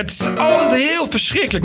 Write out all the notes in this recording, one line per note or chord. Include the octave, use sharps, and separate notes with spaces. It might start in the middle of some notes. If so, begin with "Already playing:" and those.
F#2 A#2 F#3
A#2 D#5 E5
G2 G3 F4 E5